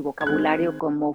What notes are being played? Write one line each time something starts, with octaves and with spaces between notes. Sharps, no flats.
G#6
D#3 G#3 C4 F#6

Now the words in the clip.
vocabulario como